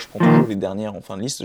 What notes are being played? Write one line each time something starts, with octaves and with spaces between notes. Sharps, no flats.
D#3 F3 A#3